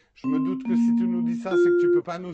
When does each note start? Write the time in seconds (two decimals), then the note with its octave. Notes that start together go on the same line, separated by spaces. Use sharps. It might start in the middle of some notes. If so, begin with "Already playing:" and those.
0.24 C4
0.65 A#3
1.51 F4